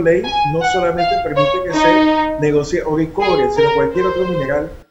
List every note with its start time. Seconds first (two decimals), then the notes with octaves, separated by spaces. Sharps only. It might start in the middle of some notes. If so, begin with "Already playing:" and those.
0.25 G#5
0.62 F#5
0.99 F5
1.36 C#5
1.73 D#4
3.21 G#4
3.58 A#4
3.95 C5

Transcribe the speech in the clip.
ley no solamente permite que se negocie oro y cobre, sino cualquier otro mineral